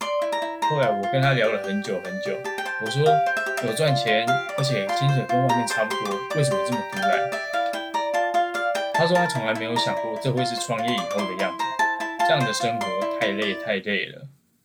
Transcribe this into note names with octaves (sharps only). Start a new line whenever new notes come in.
D5 C6
E4
A#5
E4
C5 A#5
F4
F4
D5
G4
G4
G4
D5
G4
G4 A5
G5
C5 A5
G4 G5
G4 F5
C5
E5
G4
E5
D5
F4
F4
G4 F5
D5
D6
G4
F4 C6
C5
F4
G4 A#5
C5 A5
G4 C6
D6
G4 C6
D5 D6
G4 C6
G4 A#5
D5 G5
F5
G4
D5 E5
E4 F5
E4 G5
D5 A#5
F4 A5
F4 F5
D5 F5
E4 G5
E4 A5
A#4 A5
E4
E4
D5 A#5
E4
E4
F4
C5
F4
C6
D5 D6
D6
E4 C6
E4 C6
C5 A#5
E4 A5
E4 A5
F4 A5
C5 G5
F4
D5 C6
E4
E4
D5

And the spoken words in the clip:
后来我跟他聊了很久很久，我说：“有赚钱，而且薪水跟外面差不多，为什么这么突然？”他说他从来没有想过这会是创业以后的样子，这样的生活太累太累了，